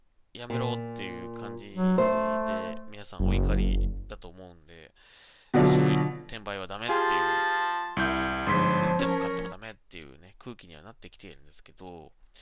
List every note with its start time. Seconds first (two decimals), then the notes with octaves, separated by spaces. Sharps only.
0.50 A#2
1.74 F#3
1.98 A3 C5
3.20 F#1
5.54 B2 D3 F#3 D4 F4 A4
6.89 F3 F4 G4 G#4 A5 C6
7.97 C2 E4 G6
8.46 G1 G#2 F3 C6 B6
8.99 C#4 A#4 C#5